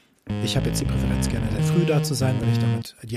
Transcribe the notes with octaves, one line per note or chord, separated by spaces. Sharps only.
G#2
A1
C2
F#1
D#3
G#2
A#2